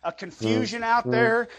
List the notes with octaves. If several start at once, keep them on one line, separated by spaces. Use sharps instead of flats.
A2
B2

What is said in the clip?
confusion out there.